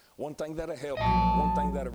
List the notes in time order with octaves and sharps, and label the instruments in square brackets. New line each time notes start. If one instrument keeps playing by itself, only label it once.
[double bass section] A#1 F#3 [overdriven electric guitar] D#5 A5